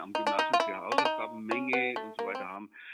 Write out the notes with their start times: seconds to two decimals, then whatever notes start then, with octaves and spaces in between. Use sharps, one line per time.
0.15 D#4
0.27 D4
0.39 D#4
0.53 F4
0.60 E4
0.92 C#4
0.98 D4
1.05 D#4
1.51 C#4
1.73 B3
1.96 A3
2.19 A#3
2.35 C4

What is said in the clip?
am Gymnasium für Hausaufgabenmenge und so weiter haben,